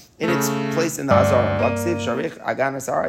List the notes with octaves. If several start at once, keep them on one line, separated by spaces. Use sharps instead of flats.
C#3 A3
D2 G2 D5
A#3 D#7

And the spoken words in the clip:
in its place in the Azara.